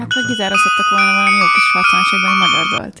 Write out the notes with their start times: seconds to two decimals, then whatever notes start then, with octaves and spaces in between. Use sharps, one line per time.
0.11 F#6 F#7
0.54 D#6 D#7
0.98 F#6 D7
1.27 C#7
1.41 D6
1.56 D7
1.84 F6 D#7
2.13 D#7
2.28 C#6
2.42 G7